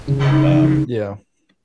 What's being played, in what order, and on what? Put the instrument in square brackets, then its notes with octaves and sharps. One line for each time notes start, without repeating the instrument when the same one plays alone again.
[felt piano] C#3
D#4
D#4